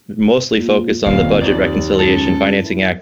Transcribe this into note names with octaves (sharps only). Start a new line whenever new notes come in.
A#2
D#1 F2 F5
D#2 D5
C#2 A4
E3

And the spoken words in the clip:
mostly focused on the Budget Reconciliation Financing Act.